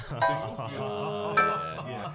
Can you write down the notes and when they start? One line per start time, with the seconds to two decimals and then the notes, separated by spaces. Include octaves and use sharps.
0.22 C#5 E5 G5 G#5 B5 G6
0.76 G#3
1.37 A4 D5 F#5 E6 G6 A6 D7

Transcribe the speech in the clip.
single. Ah, yeah.